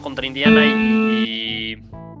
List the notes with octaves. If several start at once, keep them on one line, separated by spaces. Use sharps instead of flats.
A3